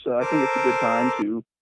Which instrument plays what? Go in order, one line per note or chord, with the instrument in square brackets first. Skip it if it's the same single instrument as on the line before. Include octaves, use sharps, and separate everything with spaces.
[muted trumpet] A4 [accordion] A#4 C5 D6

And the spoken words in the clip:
So I think it's a good time to